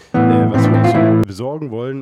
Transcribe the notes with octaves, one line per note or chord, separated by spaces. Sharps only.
A2 E3 B3
A2 E3 C4
D4
C4
F4
A2 E3 E4